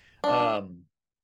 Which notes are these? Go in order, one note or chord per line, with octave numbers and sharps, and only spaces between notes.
D4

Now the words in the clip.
Um,